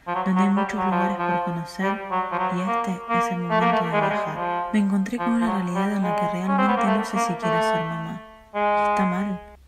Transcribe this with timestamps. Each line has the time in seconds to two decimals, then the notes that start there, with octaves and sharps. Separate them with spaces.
0.07 F3
0.15 F#3
0.36 F#3
0.57 G3
0.78 F#3
0.91 F3
1.19 F3
1.83 G3
2.11 F#3
2.32 F3
2.39 F#3
2.67 A#3
3.09 A#3
3.51 A3
3.61 A#3
3.72 A3
3.93 G#3
4.02 G3
4.10 G#3
4.35 F3
5.19 F3
5.41 F3
5.47 F#3
5.75 G3
6.03 G#3
6.48 C#4
6.58 C4
6.68 B3
6.77 A#3
6.87 A3
7.15 A#3
7.43 A3
8.55 G#3